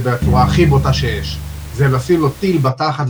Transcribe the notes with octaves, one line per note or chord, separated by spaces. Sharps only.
D2 G2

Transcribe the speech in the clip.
בצורה הכי בוטה שיש, זה לשים לו טיל בתחת